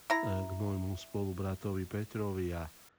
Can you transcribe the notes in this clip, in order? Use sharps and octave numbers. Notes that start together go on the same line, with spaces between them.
E4 A#5